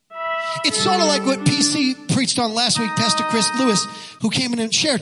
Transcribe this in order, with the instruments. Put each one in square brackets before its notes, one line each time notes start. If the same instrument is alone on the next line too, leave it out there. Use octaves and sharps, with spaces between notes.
[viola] E5 B5
G3 A4
D4
[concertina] D#4 D#5 D#6